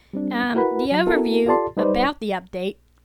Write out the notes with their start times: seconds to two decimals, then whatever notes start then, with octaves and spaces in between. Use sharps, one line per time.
0.13 G3 C4 D4
0.54 E4 F#4 A#4 B4 F#5 B5
0.92 F#3
1.06 B3 E4 F#4 A4 A#4
1.46 F4 G4 A4 D5 A5 C6
1.77 G3 D#4 B4 C5 D5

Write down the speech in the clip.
Um, the overview about the update: